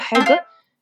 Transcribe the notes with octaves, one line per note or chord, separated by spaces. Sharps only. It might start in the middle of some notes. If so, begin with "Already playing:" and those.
C4
D4
F4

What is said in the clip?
حاجة،